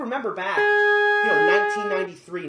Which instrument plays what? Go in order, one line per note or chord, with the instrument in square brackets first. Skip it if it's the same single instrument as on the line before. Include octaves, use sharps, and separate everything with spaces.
[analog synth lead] G#4 [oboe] G#5